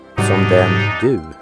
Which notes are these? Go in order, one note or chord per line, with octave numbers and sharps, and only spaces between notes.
C2 G#2 F#3 G3 D4 D#4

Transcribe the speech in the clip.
som den du